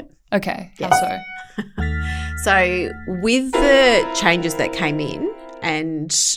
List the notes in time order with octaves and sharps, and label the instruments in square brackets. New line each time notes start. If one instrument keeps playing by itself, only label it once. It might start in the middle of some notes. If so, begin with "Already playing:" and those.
[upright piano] F#5
[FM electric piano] D#2 A3 F#5 F6 A6 B6
[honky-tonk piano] C4 E4 F4 A#4 B4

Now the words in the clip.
100%. Okay. How so? so with the changes that came in and